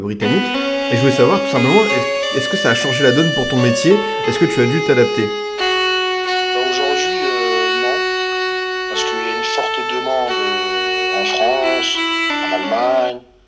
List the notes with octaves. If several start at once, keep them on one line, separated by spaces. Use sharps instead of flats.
B3
C#4
G#4
C#5
D5
C#5
A4
G#4
F#4
F#4
A4
F#4
E4
E4
D4
C#4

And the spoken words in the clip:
britanniques. Et je voulais savoir tout simplement, est-ce que ça a changé la donne pour ton métier? Est-ce que tu as dû t'adapter? Bah Aujourd'hui, non parce qu'il y a une forte demande euh, en France, en Allemagne,